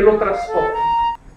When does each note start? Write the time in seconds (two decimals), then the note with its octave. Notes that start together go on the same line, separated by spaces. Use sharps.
0.10 G#4
0.29 F5
0.48 A4
0.73 A#5